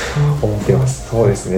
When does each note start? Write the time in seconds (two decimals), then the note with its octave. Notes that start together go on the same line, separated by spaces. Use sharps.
0.15 D3
0.69 C3
1.24 A#2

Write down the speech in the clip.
思ってます。そうですね。